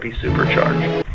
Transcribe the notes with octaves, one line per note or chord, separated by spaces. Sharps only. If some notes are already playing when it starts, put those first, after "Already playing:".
D#2 C#3 E3 A4
G#4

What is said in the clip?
be supercharged.